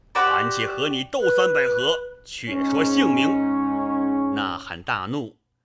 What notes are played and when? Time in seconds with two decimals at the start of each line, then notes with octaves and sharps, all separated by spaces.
0.15 F#4 G4 C5 D5
1.19 B4
2.50 G#2 C#4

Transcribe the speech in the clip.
：“俺且和你斗三百合，却说姓名。”呐喊大怒，